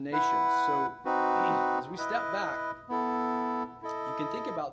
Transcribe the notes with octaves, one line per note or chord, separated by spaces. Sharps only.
E4 B4 F#5
C4 D#4 F#4 B4
E4 B4 D#5
B3 E4 A4
E4 A4 D#5